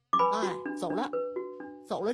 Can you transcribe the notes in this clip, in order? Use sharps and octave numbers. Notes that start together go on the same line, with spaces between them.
D6
B4 G#5 B5
F#4
D4
D4
B4
F#4
D4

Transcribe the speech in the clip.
哎，走了，走了。